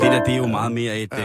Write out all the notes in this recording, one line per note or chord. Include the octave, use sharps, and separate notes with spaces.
D4 E4 C5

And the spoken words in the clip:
Det der, det er jo meget mere et, Ja.